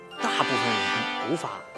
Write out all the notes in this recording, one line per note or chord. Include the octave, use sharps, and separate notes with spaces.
B3 D4 G4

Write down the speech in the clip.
大部分人无法